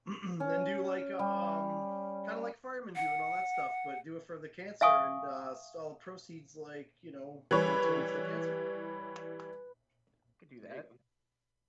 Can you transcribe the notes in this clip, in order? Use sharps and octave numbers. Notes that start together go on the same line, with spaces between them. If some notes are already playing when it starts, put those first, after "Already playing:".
C#4
G3
F#5
E5 F5 G#5 C#6 D#6
E3 G3 B4 C#5